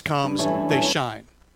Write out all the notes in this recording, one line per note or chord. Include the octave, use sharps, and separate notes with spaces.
G2
E3 A3 C#4
G2
E3 A3 C#4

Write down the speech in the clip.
comes, they shine.